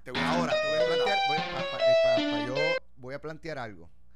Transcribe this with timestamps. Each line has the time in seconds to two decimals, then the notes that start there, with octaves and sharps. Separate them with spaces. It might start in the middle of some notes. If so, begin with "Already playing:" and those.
0.16 E2
0.52 D#5
0.80 B4
1.06 G5
1.38 F3
1.59 C#5
1.80 E5
2.17 D4
2.57 C5